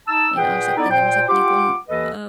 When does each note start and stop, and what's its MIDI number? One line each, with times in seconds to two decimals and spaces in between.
0.08 0.29 63
0.08 0.29 81
0.08 0.29 88
0.36 0.76 46
0.36 0.76 68
0.36 0.76 71
0.36 0.76 78
0.36 0.76 79
0.77 0.85 59
0.77 0.85 63
0.77 0.85 64
0.77 0.85 69
0.77 0.85 74
0.90 1.23 46
0.90 1.23 72
0.90 1.23 79
1.28 1.73 65
1.28 1.73 67
1.28 1.73 78
1.28 1.73 79
1.28 1.73 86
1.89 2.10 39
1.89 2.10 52
1.89 2.10 69
1.89 2.10 71
1.89 2.10 75